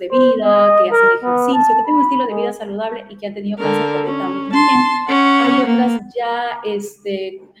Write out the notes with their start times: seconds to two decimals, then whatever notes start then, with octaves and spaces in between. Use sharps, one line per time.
0.11 C5
0.44 D#5
0.92 A#4
1.23 B3
1.53 A5
1.86 B5
2.30 G#3
3.58 D3 A#4
4.06 C#4
4.52 A5 C6
5.08 C#4 F#5
5.66 A#3